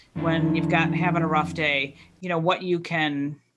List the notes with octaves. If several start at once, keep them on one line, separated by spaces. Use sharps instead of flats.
F2 D#3 D4 E4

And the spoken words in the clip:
when you've got having a rough day, you know what you can